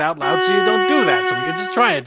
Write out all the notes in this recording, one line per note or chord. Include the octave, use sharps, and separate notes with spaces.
F#4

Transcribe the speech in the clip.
out loud so you don't do that. So we can just try it